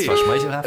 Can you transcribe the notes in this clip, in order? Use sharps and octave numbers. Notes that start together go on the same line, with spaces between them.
G#4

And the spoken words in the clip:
ist zwar schmeichelhaft.